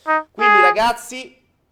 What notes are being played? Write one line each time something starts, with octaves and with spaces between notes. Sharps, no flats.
D#4
G#4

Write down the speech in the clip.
Quindi ragazzi,